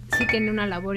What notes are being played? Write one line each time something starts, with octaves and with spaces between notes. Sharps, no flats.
A6
D#7
C#7